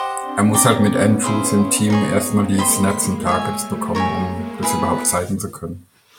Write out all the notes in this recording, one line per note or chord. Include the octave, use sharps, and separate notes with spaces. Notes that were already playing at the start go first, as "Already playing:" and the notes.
Already playing: G4 C5 D#5 F#5
C4 D4
B3 C#4 D5 G5 A#5 D6
B3 C#4
B3 C#4 E4 G#4 C5 F5
D#4 G#4 C#5
A#3 C4
G#3 A#3 C5 D#5 G5 B5
G#3 A#3
C#5 E5 G#5
G3 A3
A#4 C#5 E5 G#5
G#3 A#3
A3 B3 E4 G#4 B4